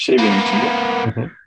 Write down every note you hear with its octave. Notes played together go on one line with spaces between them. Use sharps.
A#3 B3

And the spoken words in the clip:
şey benim için bu. Hı hı.